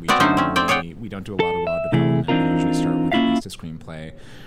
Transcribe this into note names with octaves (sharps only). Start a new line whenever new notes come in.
B3 C4 F#4 D5
D3 A3 C#4 D#4 C5
C4 C#4
C4 D5 G5
G#4 C#5 D5 F#5 G5
A4
E5
C3 E3 A3 E4 G#4
E3 C4 D4 D#4 F4 A#4
A#3 C#4 E4 F4 E5 F5